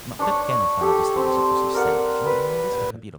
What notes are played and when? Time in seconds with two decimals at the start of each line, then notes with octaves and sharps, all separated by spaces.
0.19 D4 C#5
0.81 G4 A4
1.16 C4
1.74 A#4 D5 F#5
2.26 B4